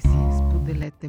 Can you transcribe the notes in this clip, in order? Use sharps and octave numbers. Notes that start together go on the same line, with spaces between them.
C#2